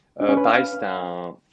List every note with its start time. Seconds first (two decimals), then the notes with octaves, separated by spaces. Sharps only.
0.21 D4
0.29 C#4
0.37 B4
0.45 F5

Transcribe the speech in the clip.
pareil, c'était un,